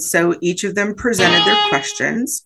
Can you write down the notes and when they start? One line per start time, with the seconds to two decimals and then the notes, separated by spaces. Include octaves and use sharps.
1.19 A#3
1.24 D#4
1.30 G#4